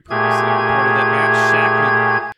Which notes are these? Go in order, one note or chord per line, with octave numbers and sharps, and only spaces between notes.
A#2 A3 G4 G#4 G#5 G#6